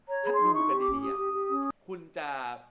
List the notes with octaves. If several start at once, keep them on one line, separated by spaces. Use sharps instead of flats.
C#5 A#5
G#4 B5
C6
D#4
E4 C#6
G4
D6
C#4
G4 D#6
G4
G4
C#4